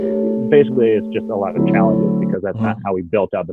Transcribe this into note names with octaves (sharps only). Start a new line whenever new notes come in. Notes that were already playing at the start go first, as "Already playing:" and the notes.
Already playing: A3 D4 G4 A#4 C#5
D3 F#3 A3 C4 E4